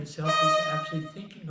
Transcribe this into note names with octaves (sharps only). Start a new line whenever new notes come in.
D#5